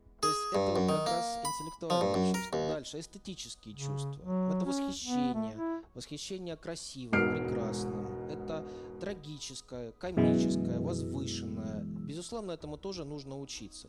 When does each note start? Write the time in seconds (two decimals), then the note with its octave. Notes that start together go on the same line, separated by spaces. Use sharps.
0.23 G#4
0.55 G2
0.76 F#2
0.89 D#3
1.06 A#3
1.45 B5
1.90 F3
2.01 G2
2.14 F#2
2.34 A#4
2.53 D#2
3.72 C#3
4.24 F#3
4.65 C#4
5.04 B3
5.34 A3
5.55 E4
7.12 E1 G#2 B2 F6 C7 D7
10.17 F#2 B2 E3 G#3